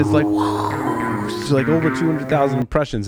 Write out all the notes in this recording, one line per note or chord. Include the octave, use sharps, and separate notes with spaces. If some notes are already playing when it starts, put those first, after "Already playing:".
Already playing: G#2 D#4
C#3
C3
A#2 F4
A#2
G#2
A#2
C3
C#3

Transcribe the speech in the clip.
it's like, it's like over 200,000 impressions.